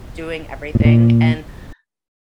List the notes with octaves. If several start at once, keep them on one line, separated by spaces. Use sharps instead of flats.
A#2
A2
A#2